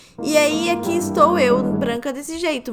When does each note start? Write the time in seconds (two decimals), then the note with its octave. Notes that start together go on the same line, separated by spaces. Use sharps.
0.18 G#2 E3 A#3 F4
0.50 G#2 E3 A#3 F4
0.83 G2 G3 A#3 E4 G4
1.16 G2 G3 A#3 E4 G4
1.49 G#1 G2 E3 G#3 C#4